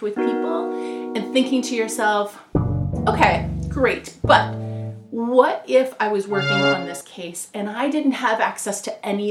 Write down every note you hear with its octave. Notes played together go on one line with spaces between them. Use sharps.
B3 D#4 F#4 A#4
F#1 A#2 C#3 D4
C#2 F#2 E3 A#3
A2 G3 A3
C#3 F5